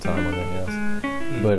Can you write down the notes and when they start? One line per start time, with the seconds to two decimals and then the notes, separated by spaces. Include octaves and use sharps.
0.05 G3
0.17 D4
0.33 A4
0.68 G#3
1.04 C#4
1.20 E4